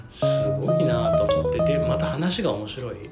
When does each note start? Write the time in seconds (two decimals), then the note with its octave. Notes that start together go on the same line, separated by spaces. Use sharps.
0.22 C#3 D#5
0.46 C#3
0.68 E3 D#5
0.91 D#2
1.05 E5
1.13 D#2 D#5
1.29 C#5
1.36 D#2
1.45 B4
1.59 E3 D#5
1.83 D#2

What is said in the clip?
すごいなと思ってでまた話が面白い。